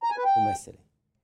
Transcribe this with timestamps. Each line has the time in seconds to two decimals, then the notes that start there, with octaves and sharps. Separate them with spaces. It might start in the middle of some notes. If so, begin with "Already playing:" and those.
0.03 A#5
0.10 G#5
0.17 B4
0.25 G5